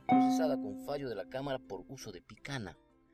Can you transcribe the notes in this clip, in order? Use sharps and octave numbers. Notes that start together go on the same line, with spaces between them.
C4 F#5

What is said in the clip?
procesada con fallo de la Cámara por uso de picana.